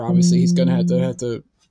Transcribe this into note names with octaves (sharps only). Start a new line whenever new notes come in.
F3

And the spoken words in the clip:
Obviously, he's going to have to have to